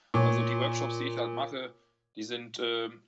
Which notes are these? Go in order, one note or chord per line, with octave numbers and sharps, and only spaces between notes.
A#2 C#5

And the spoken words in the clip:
Also die Workshops, die ich halt mache, die sind äh,